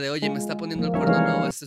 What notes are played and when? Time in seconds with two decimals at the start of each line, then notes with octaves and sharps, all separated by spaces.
0.22 G#3 F4
0.76 F3 A#3
0.94 D#3 G3 C#4 A#4 C#5 E5
1.07 E3 G#3 B3 C#4 C#5 F5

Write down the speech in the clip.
de, oye, ¿me está poniendo el cuerno o no? ¿Esto